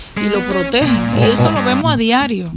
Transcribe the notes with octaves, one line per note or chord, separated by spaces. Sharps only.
G#3
B3
C#4
B2
A#2
G#2
G2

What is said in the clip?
y lo protegen. O- y eso o- lo vemos a diario.